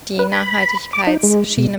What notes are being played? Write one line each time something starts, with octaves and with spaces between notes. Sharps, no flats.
B4
B5
D6
D#4
G#3
B2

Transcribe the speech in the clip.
die Nachhaltigkeitsschiene